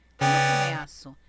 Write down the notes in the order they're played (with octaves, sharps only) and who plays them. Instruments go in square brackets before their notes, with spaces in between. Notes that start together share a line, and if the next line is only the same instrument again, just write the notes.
[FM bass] C#3 [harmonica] B3 C#4 D5 [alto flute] G5